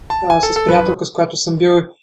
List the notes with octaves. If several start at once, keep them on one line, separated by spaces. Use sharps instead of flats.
A5
G#5
A4
A4
F#2 E3 B4